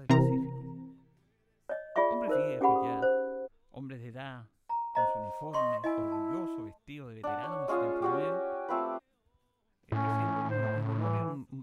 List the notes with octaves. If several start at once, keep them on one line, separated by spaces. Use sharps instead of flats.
C3 E3 C4 A#4 A#5
C#5 D#5
F4 G#4 D5 E5 C#6
D#4 A#4 C5
C#4 G4 G#4 F#5 B5
A4
C5
A#5
C5 D#5 A#5
D#5 C6 C#6
E4 D#5 G#5
A5
D4 F#5
C#5
G#3 C#4 F4 G#4
C#4 F#4 G4
A3 C4 F4 B4
A2 C#4
C5
E3